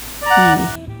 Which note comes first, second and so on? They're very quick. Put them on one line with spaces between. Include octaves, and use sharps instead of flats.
D5 A#5 F#5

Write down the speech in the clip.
y,